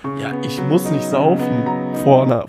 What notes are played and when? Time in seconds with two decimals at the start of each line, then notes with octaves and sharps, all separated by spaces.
0.04 C#3 C#6
0.31 B3
0.58 F#3
0.85 D#4
1.13 C#3
1.39 B3
1.66 F#3 A#5
1.93 D#4